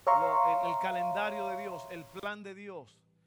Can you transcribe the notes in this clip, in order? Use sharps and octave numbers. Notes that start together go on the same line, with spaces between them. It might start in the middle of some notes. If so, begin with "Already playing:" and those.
C#5 E5 F5 A#5 C6 C#6